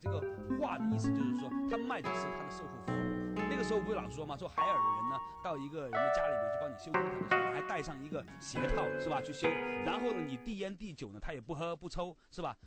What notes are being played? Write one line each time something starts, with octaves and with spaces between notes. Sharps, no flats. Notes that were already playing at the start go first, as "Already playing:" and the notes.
G2
G4
G#1
C4
F5
A3
A2
C#4
B3
G#5
C#4
A#4
F#3 E4 G#4
B1 C4
G#3 A4
A#5 C#6
D5 E5 F#5
F#3 F#4 G4 C5
F#4 D#5 F5
C#3
D3 E3 F#3 B3 C4 B4 C5
A4
B3 G#4 A#4 B4